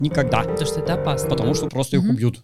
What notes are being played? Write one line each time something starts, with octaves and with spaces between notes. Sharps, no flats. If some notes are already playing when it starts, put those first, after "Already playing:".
Already playing: F1 D3 F3
E2 C5
A#4
G3 A4
A#4
G1 C5
A#4
E3 A#4
A4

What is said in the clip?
никогда. Потому что это опасно. Потому да? что просто их убьют.